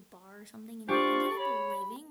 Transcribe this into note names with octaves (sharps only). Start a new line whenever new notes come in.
D4 F4 G4 C5 D5 C#6
C#5 B5